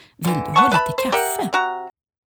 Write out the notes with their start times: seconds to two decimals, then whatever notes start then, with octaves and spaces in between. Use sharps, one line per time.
0.25 D3 E3
0.56 B4 F#5 A5 C#6
0.72 B4 E5 A5 B5
0.98 C5
1.12 G4 A#4 E5 F#5
1.53 C3 F#4 A#5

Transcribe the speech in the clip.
Vill du ha lite kaffe?